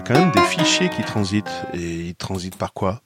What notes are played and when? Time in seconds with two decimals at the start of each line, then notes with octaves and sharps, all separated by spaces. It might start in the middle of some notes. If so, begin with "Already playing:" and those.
Already playing: F#2
0.15 F#3 F#4
0.37 F4
0.58 F2 D#4
1.03 F2
1.46 C4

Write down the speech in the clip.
quand même des fichiers qui transitent et ils transitent par quoi?